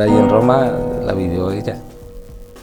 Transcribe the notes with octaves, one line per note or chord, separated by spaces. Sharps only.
A#2 D#3 F3 B3 D#4 A#5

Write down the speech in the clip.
ahí en Roma la vivió ella.